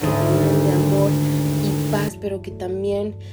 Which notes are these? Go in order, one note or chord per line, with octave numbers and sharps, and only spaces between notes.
G#1 D2 D#6